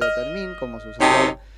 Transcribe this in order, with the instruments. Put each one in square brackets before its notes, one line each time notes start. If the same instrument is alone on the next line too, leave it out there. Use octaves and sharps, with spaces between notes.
[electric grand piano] D#5 F6
[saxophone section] F#2 C3 D#4 [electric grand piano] C#5 G5 A5